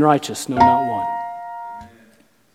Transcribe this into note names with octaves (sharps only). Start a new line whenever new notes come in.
F5 A#5